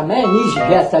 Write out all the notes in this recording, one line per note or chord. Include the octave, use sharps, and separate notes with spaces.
C#6 E6
B2 D#5 F5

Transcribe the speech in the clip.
mea, nici viața